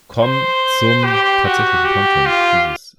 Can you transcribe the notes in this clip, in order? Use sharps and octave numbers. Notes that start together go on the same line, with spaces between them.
C5
G4
F#4
G4
F4